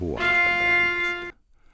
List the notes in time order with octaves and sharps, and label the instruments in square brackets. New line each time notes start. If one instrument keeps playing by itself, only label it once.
[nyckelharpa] F4 F5